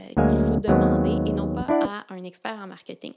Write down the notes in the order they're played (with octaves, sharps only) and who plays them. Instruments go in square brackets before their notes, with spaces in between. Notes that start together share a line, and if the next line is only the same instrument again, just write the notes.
[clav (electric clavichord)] D2 F#3 G#3 A#3 F5 G#5
D#2 D#3 F#3 G#3 B3 C4
D4 E4 D5 F#5